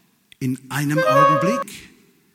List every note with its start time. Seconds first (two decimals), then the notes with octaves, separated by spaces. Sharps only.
0.97 C5
1.06 D#5
1.14 C#5